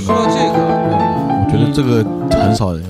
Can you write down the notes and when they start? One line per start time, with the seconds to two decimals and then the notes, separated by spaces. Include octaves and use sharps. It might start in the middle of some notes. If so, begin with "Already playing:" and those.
0.09 A3 C6
0.24 E3 A5
0.39 E3 G#5
0.54 E3 G5
0.69 A3 G5
0.84 E3
0.91 G#5
1.00 A3 A5
1.15 C#3
1.30 C#3 G5
1.44 D4
1.60 D4
1.76 D4
1.90 D4
2.06 F3
2.21 C#3
2.31 E5
2.36 A3 F5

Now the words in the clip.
说到这个，no，我觉得这个 很少人。